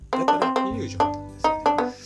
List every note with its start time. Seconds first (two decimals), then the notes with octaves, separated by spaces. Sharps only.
0.13 C4
0.28 D4
0.42 C4
0.56 C4
1.00 D4
1.44 D#4
1.66 D4
1.78 B3